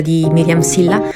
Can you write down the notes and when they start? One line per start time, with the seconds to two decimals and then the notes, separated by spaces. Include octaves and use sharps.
0.23 C#2 D#4 G4
0.39 C#2 D#4 G4
0.56 C#2 F4 G#4
0.72 C3
0.88 D#3 D#4 G4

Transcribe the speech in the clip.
di Miriam Silla,